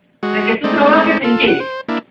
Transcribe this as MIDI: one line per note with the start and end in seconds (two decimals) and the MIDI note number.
0.23 0.54 56
0.23 0.54 66
0.64 1.18 56
0.64 1.18 57
0.64 1.18 60
0.64 1.18 63
0.64 1.18 74
1.24 1.45 65
1.24 1.45 69
1.47 1.59 78
1.60 1.81 72
1.88 1.99 58
1.88 1.99 62
1.88 1.99 64